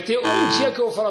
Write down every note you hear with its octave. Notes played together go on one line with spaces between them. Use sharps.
A2